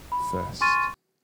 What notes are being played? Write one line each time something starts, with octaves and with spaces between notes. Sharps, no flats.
B5
G#5 C6 C#6 F6 A6 D#7